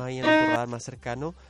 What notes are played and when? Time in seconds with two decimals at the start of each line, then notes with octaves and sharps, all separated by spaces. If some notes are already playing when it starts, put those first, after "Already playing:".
0.23 D#4